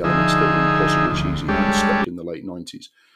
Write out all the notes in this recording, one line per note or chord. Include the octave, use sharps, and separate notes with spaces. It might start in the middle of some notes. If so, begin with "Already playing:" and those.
D3 F3 D#4 G#4 E5
D2
G3 G#3 C#4 D4 G4 A4